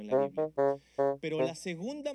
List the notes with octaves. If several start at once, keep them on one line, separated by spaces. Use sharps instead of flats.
C3
C#3
D#3
C#3
C#3
C3